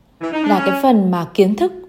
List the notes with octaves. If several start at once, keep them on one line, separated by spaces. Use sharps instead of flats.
E3
D#4
D4
C#4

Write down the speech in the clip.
là cái phần mà kiến thức